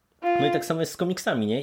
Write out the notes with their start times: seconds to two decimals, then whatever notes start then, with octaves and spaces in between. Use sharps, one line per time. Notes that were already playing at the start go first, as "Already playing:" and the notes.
0.23 F4